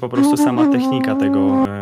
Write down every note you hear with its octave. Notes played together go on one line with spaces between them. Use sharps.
C#4
D4
D4
B3
D#4
C#4
B3
C4
C#4
C4